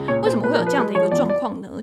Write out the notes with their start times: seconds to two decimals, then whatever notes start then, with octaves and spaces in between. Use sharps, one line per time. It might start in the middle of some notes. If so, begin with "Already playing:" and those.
Already playing: C#2
0.08 A#2 C#5
0.25 A#2 C5
0.44 A#2 B4
0.54 A#4
0.60 F3
0.67 B4
0.77 G#3 B4
0.95 F3 C#5
1.11 E2 D5
1.29 D5